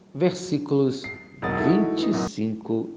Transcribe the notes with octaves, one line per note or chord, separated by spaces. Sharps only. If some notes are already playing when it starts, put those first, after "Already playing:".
C7
E1 G#2 F#3 A#3 D#6 A6
D#4 E4 F#4 A4
E3 D#4
F#2 A#2 F#3 D#4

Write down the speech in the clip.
versículos 25